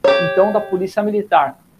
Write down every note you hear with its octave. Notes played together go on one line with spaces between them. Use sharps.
G4 C#5